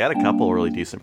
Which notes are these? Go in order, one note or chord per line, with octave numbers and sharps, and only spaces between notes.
G3 A#3 D4 G5 A5